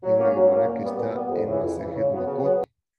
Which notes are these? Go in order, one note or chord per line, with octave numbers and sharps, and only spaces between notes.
F#3
A#3 C#4
F#3
A#3 C#4
A#2
G3 B3
A#2
G3 B3
F2
C#3 E3
F2
C#3 E3
C#3
F#3 B3
C#3
F#3 B3